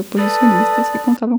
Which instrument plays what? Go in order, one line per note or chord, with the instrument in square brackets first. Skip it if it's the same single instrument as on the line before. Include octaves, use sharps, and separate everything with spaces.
[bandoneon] A4 B4 D#6 [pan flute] D5 [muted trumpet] A5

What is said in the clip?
oposicionistas que contavam